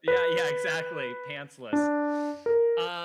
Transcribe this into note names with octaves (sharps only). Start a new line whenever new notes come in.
B4
D4
A#4